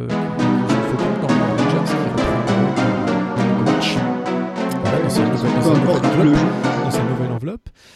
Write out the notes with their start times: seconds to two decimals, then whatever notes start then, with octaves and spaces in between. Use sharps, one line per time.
0.09 E3 G#3 B3
0.39 B2 G3 B3 D#4
0.69 C#3 F3 A3 C#4 E4
0.99 C3 F3 G#3
1.29 E3 G#3 B3 D#4 C#5
1.58 C#3 E3 G#3 B3 D4 D5
1.87 D3 F#3 A#3 D#4
2.17 A2 F3 G#3 C4 E4 D5
2.47 A#2 G3 C4 E4 F#5
2.76 B2 G3 C4 D#4 F5
3.07 F#3 A#3 D4
3.36 B2 G3 A#3 D#4
3.66 C#3 E3 G#3 C4 D#4 F#5
3.96 B2 F#3 B3
4.26 F#3 B3 E4
4.56 F#3 A3 C4
4.85 F#3 A3 C4 E5
5.15 D3 F#3 A#3 D#4
5.45 D#3 G#3 B3 D#4
5.75 A#2 F#3 B3 D4
6.04 C#3 E3 A3 C4 D#4 F5
6.33 C3 F3 G#3 B3 D#4
6.64 C3 F3 A#3 D4 F#5
6.94 C3 E3 A3